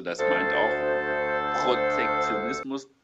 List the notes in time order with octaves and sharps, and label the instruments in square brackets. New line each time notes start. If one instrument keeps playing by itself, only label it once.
[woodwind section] D2 A4 C5